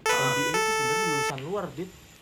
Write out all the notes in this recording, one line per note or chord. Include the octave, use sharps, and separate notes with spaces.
A4
B4
A4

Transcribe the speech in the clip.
Ha. MBA itu sebenarnya lulusan luar, Dit.